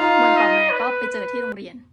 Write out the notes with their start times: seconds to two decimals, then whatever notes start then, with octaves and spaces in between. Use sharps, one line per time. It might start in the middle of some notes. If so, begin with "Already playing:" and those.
Already playing: D#4 F4 F5
0.37 D#5
0.70 B4
1.05 B4